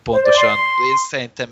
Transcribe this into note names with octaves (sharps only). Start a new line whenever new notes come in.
C5
D5
C6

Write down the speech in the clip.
pontosan, én szerintem